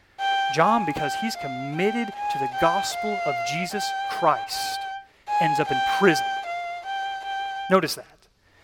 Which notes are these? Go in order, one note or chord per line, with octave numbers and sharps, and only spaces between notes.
G5
G#5
G5
F5
G5
G#5
G5
F5
G5
G5
G#5
G5
G5
F5
G5
G5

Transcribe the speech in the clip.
John, because he's committed to the gospel of Jesus Christ, ends up in prison. Notice that.